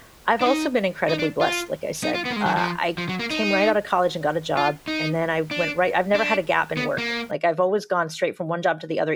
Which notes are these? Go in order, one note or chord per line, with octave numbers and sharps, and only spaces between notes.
D4
D#4
D#4
D4
F4
D#4
F4
B3
A#3
G#3
F#3
F3
F3
F#3
A#3
D#4
F4
D#4
D4
D4
B3
A#3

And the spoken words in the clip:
I've also been incredibly blessed. Like I said, uh, I came right out of college and got a job, and then I went right. I've never had a gap in work. Like I've always gone straight from one job to the other.